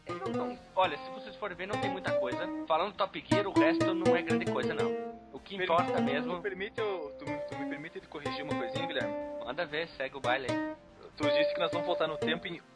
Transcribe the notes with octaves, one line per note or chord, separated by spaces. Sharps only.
F3
A#3
B3
C4
C4
C#4
D4
D#4
D#4
E4
D#4
B3
A#3
A3
A#3
A#3
C4
B3
A#3
B3
C4
D4
C#4
C4
C4
C#4
D4
D#4
D#4
D4
D4
A#3